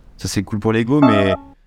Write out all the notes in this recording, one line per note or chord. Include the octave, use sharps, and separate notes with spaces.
C#4 D#5 E5 A5